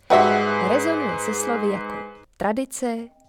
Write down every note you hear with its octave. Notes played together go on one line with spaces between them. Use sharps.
G#2 G3 F#4 G#4 B4 E5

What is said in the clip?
Rezonuje se slovy jako tradice,